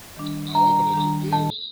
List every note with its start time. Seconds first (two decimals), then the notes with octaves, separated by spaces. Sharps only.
0.17 D#3 G3 D4
0.55 D#3 G3 D4 A#5
0.94 D#3 G3 D4
1.32 D#3 G3 D4 A5